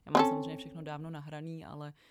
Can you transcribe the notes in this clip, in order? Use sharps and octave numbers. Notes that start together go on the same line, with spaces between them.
C4 C#4 A4